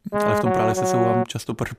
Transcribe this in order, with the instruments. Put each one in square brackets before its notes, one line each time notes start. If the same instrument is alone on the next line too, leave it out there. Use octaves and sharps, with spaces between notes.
[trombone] G#3
F#3
F#3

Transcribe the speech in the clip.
ale v tom pralese jsou vám často